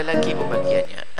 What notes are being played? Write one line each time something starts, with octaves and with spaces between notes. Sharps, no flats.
D#2 C#3 F#3 A#3 D#4
D#4
A4
C#5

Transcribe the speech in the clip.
lagi pembagiannya.